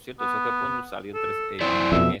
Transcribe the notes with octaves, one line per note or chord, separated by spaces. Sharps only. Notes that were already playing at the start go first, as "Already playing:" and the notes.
B3
A4
F#2 C4 E4 D5
F2 B2 E5